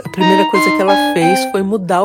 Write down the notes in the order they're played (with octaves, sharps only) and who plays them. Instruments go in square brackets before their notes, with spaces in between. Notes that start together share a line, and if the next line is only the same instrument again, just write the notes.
[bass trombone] D#4 [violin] A#5
[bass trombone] D#4 [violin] C6
[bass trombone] D4 [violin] G#5
[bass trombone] C4 [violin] G5